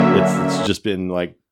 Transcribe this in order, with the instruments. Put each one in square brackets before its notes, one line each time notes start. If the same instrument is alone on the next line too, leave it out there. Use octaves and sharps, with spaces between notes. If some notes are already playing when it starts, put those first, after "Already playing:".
Already playing: [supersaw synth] D3 F#3 A#3 C#4 E5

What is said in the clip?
it's it's just been like